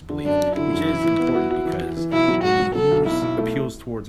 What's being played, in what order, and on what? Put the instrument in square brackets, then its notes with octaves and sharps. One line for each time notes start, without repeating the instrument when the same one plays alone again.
[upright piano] D3
[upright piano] F#2 [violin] D4
[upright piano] F#2
[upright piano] D3 [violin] E4
[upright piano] F#2
E3
E3
B3
F#4
F#4
E3
E3
E3
[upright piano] B1 [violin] E4
[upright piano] F#3
[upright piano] B1 [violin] F#4
[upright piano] F#3
[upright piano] F#3 [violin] A4
[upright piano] B1
[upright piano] B1 [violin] E4
[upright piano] B1
A3